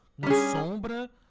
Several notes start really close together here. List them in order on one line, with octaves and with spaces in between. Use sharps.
G3 C#4 G#4